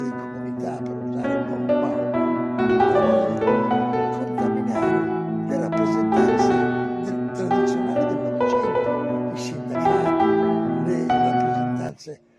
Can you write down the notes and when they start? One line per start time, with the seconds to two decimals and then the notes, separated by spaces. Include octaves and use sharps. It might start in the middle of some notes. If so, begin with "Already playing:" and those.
Already playing: B3
0.12 B2
0.34 B2
0.56 B2
0.79 B2
1.01 B2
1.23 B2 C#4
1.46 B2
1.68 B2 D4
1.91 B2
2.13 B2 E4
2.36 B2
2.58 A2 F#4
2.69 F#4
2.80 A2 G4
2.95 D5
3.02 A2 C#5
3.25 A2
3.41 A4
3.47 B2 B4
3.70 B2 F#5
3.93 B2 A4
4.15 B2
4.38 A2 G4
4.60 A2
4.75 E4
4.82 E3 F#4
5.05 E3
5.28 A2
5.49 E3
5.72 A2 E4
5.95 A2
6.12 G4
6.16 B2 F#4
6.28 A4
6.39 B2 G4
6.50 F#4
6.62 B2
6.84 B2
7.07 B2
7.28 B2
7.51 B2 G4
7.73 B2
7.96 B2 D4
8.19 B2
8.40 B2 B4
8.53 B4
8.63 B2 A4
8.75 B4
8.86 B2 D4
9.09 B2
9.30 B2
9.52 B2
9.75 E3 E4
9.85 G4
9.90 F#4
9.97 E3
10.06 E4
10.20 A2 G4
10.43 E3
10.65 B2
10.87 B2
11.09 B2 F#5
11.33 B2
11.55 B2